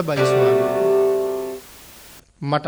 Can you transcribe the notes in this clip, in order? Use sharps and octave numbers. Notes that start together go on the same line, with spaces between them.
C3 G3 A3 F#4